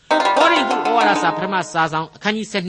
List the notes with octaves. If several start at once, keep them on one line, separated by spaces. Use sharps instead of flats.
C3 D#4
F4
G3
D#4
G3 F4
C3
D3
D3
D3 D#4
G#3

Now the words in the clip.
ကောရိန္သုဩဝါဒစာပထမစာဆောင်အခန်းကြီး